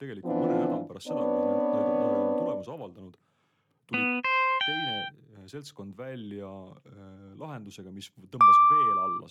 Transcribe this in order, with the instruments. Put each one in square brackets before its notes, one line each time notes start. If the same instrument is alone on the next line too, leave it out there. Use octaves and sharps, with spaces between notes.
[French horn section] E3 F3 B3 C4 D4 F4
B3 C4 D4 B4 C#5 D5
[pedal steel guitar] B3
C5
G5
[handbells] D6